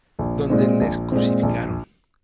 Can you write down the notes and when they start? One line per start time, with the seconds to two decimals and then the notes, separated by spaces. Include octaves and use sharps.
0.19 A#1
0.50 A#2 G#3 C4
0.81 A#1
1.12 A#2 G#3 C4
1.43 A#1